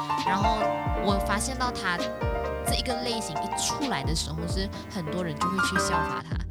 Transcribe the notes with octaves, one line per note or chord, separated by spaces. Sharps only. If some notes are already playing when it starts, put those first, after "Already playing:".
Already playing: D3 A#5 D6
A5 C6
A3 D4 G5 A#5
F5 A5
D3 D5 F5
A3 D4
A#2
G3 A#3 D4
A#2 C5 D#5
A#4 D5
G3 A#3 D4 F5
C5 D#5
A2 D5 F5
D#5 G5
G3 A#3
F5 A5
A2 F5 A5
G5 A#5
G3 A#3 A#5 D6
A2
A3 D4
A2
A3 D4
C3 C6 D#6
D6 F6
G3 D4 D#6 G6
A5 C6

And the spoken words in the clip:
然后我发现到它这一个类型一出来的时候，是很多人就会去效法它，